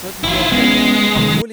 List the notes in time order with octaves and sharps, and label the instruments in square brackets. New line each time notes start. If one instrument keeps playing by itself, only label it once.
[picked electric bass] A1 [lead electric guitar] E4 F4
[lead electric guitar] G#3 [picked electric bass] B3 C#4
[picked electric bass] E1 C3 D#3